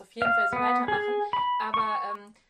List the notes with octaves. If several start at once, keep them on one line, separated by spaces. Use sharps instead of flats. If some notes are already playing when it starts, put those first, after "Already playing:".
F5
B3
G#4
B5
C#6